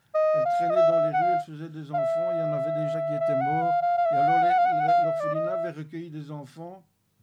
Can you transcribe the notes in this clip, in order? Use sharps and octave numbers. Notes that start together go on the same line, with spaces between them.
D#5
F5
D#5
E5
E5
F#5
F5
F5
E5
E5
F#5
F5
F5
F5
E5
F5
F#5
F5
F#5
F5
F#5
F5
F#5
F5
E5
D5
D#5
E5